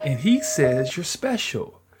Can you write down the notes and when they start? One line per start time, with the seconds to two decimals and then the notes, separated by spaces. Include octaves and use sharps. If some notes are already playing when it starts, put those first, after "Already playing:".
Already playing: D#5
0.63 D#5